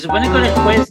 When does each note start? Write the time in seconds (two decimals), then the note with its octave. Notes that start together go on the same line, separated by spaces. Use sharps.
0.09 D#2 A#5
0.24 C3 E3 F#3
0.44 B4 D5
0.56 D#3 C4 G4 A5
0.73 A#2 G3 C4